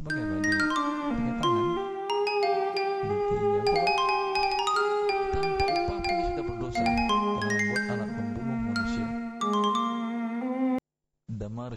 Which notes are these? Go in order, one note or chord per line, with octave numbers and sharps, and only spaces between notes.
D#4 G6
A#6
G6
F6
C6
D4 D6
A#3
F4 C6
G4
G#4 A#5
G#5
G4 F5
G4 G5
G#4
G5
G4 F5
G#5
C6
G#5
G#5
G5
G#5
A#5
D#6
G#4 F6
G4 G5
G5
G5
F5
F4 G5
G5
F5
A#3 F5
G5
G#5
G#3 C6
G#3 G#6
A#6
C7
G6
A#3
A#3
F6
G#3 D6
C6
C6
A#3 D6
C4